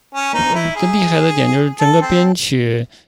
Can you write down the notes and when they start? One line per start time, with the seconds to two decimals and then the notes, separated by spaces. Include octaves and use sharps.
0.14 C#4
0.34 D#4
0.55 E4
0.76 G#4
1.79 A4
2.01 C4